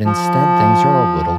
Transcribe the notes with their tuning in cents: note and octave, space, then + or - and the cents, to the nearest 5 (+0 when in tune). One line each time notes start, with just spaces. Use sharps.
F3 +5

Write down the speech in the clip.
instead things are a little